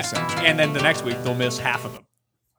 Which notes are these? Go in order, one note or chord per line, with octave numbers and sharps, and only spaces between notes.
F4
B2 E3 E4
B2 E4
F3 F4
B2
A3
G3 A3 G4
B2
B2
B2
A3
B2
A3